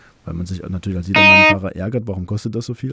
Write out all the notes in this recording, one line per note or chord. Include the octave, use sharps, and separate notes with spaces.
D#4